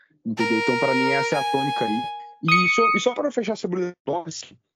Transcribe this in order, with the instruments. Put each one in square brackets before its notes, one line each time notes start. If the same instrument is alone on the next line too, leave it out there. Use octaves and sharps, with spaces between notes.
[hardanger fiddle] A#4
G#5
[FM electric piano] D#6 C#7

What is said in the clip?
entendeu? Então, para mim, essa é a tônica aí. E só, e só para fechar sobre o Lewandowski,